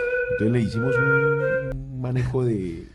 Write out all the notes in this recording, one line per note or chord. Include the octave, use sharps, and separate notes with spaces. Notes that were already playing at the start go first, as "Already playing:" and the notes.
Already playing: B4
A#4
B4
A#4
C5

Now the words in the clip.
Entonces le hicimos un manejo de...